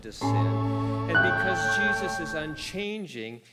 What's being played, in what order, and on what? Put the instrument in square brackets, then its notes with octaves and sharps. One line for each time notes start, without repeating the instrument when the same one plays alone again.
[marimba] A2 C#4 G#5 [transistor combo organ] A3 C#5
[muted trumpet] G5 [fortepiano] F#6